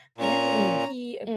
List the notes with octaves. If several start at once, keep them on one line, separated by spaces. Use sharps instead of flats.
A#2 C#4 A#5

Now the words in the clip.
nie? Że mm. dopóki mm.